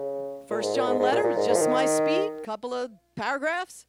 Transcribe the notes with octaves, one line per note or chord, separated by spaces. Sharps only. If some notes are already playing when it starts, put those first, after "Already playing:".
Already playing: C#3
A#2
G#2
A#2
G#2
G#2
A#2
A#2
G#2
G#2
F3
D#3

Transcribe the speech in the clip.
First John letter was just my speed, couple of paragraphs.